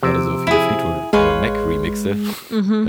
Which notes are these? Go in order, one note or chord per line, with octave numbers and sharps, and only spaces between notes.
C3 F3 E6 D7
E4 G#4
A1 G#3 B4 C#5 F5 G#5 C6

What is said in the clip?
gerade so viele Fleetwood äh, Mac-Remixe mhm.